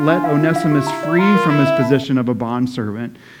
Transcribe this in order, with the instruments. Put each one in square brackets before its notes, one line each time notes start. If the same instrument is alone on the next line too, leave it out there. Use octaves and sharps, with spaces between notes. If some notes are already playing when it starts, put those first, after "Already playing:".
Already playing: [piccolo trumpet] F4
[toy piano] D4
[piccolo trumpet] E4 [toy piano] F5
[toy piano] F4
F5
G4
A#5
D5
[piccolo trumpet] F4 [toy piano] A#5
[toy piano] A#4
[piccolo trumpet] E4 [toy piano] A#4
[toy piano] E5
A5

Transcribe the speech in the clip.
let Onesimus free from his position of a bondservant.